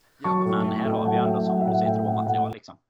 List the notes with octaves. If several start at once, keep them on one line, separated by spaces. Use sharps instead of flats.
F#3 A5 C#6
A2
A2
A2
G5
F#3 F#5 A5
A3 E5 G5
F#3 F#5
E5
A2 F#5
A2 E5 G5
A2 F#5
A2 F#5